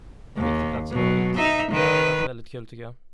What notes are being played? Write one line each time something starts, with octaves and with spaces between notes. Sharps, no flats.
D#2
B2 F#3
D#4 E5
D#3 B4